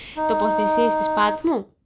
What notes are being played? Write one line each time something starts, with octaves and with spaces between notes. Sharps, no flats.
D#4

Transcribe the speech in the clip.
τοποθεσίες της Πάτμου;